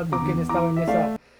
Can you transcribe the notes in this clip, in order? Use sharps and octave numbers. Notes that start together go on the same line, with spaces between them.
E2 A#5 D6
E2
E3 A#5 D6
E3
E5
A3 D5 F5